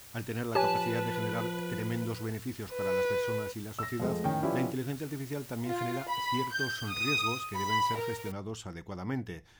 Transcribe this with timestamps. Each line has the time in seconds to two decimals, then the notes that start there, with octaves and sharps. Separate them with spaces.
0.55 F3 G4 B4 C#5 G#5 A5
2.73 B4
3.79 E6 A#6
4.00 F2 G#3 A3
4.23 A2 D#3 C#4 G5
4.42 F3 C#4 E4 G4 B4 D5
5.65 F4
6.09 B5
6.52 G6
6.91 D#6
7.56 B5
7.96 A#4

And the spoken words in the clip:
Al tener la capacidad de generar tremendos beneficios para las personas y la sociedad, la inteligencia artificial también genera ciertos riesgos que deben ser gestionados adecuadamente.